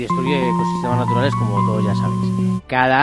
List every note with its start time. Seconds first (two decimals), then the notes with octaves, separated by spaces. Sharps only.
0.10 F3 C6
0.26 F3 A#5
0.42 F3 A#5
0.59 F3 A#5
0.75 F3
0.84 A5
0.92 A#2
1.08 F#3 B5
1.24 A#2
1.32 C#6
1.41 A#2
1.57 F#3 C6
1.74 F#3
1.90 A#2
2.06 F#3
2.23 F#3
2.39 F#3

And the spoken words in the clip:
destruye ecosistemas naturales, como todos ya sabéis. Cada